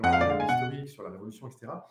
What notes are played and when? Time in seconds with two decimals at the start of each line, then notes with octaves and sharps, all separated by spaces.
0.03 F2 F#5
0.13 F5
0.21 D5
0.26 D3 G#3 F5
0.40 G#5
0.49 B2 F#5